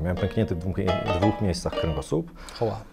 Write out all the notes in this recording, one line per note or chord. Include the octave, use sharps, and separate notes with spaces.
A#3 C#5
F4 G#4 D#5 E5
F#4 A4 D#5
D5 G#5 B5
D#4 A#4 D5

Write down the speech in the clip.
Miałem pęknięty w dwóch, dwóch miejscach kręgosłup, Hoła.